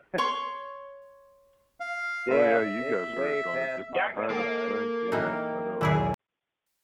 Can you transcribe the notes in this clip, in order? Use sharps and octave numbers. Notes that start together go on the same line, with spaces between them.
C#5 C6 C#6
F5
E5
A#3 A4
E3 D#4 A#4 G5
B1 E2 D#3 E3 E4 G#4